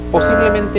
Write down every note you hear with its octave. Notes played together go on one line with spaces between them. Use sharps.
F2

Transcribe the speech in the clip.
posiblemente